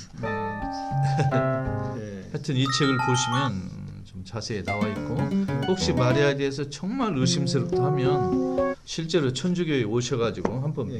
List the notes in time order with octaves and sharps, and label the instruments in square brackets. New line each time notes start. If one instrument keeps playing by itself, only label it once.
[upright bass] F3 [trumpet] A4 [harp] D5 D#5 A5
[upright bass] C#4 [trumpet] G5
[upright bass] C#3
[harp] C3 [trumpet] E5
[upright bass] A#1 G#2 [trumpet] G#3
[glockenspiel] D#6 E6 A#6
F6
G#5 A5
G7
C#6 D6 F#6 A6
[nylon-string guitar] F5
A3
D2
C#3
G3
C#3
F#5
E2
D#4
E4
[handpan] F3
F#4
F#4
C4
C#5